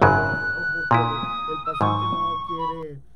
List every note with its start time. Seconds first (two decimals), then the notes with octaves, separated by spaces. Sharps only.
0.01 G#1 F#2 C#3 F#3 F#6
0.91 A#2 A#3 E4 D#6
1.65 E6
1.72 D#6
1.81 G#2 D#3 F#3 C#6
2.46 C#6
2.58 B5